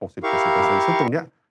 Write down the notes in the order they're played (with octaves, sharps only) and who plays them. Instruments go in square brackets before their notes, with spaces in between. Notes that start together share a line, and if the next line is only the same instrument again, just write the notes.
[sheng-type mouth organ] E4 G4 A#4 F5 C#6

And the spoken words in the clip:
60-70%ซึ่งตรงเนี้ย